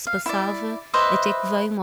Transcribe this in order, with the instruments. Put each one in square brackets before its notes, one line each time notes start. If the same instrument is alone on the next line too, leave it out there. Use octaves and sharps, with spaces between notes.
[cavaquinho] F5
E4 D5
B4 C5 D#5 E5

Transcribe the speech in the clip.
se passava, até que veio um